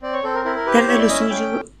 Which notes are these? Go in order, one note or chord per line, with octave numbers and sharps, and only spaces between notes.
C4 D5
C#5
C4 A4
A#4
E4 A#4
A#4
G4 B4
C5
E4 C#5
D5
C#4 D#5
E5
C#4 G5